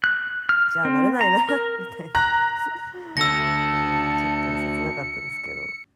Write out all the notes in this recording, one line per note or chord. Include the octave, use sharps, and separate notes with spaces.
F#6
F6
C4
A#5
A#4
A#5 F#6 A#6
D2 D3 A5 E6 A#6 C#7